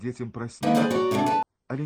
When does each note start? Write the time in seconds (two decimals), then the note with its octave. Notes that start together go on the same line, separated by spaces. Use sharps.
0.63 A#3 D#4 A#4 B4 D#5 F#5
0.75 B3 G#4 B4 C5 D5 G#5
0.91 F#4 A#4 C#5 D5
1.11 C3 F#3 G3 A#3 D4
1.26 B4 A5